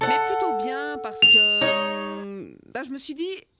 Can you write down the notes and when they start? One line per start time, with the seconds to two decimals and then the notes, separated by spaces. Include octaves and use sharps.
0.01 A4 F#5
1.22 F7
1.61 D#4 C#5